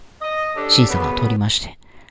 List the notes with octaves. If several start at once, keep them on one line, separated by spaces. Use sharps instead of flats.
D#5
C#4 D4 G4 A4
F#2 C#3 B3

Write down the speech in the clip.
審査が通りまして、